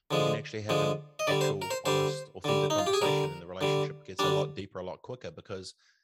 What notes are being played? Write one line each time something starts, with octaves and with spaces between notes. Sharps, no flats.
D3 F3 G#3
D3 F3 G#3
D#5
D3 G3 D5
C5
A#4
C5
D3 G3 C5
D3 G3
D#4
F4
G4
G#4
D3 G3 A#4
D3 G3
D3 G3 D4